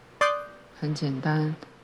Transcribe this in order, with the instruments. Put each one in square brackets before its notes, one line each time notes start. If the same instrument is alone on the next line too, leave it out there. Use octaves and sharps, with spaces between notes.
[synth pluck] D5 C6 D#6 F#6 G6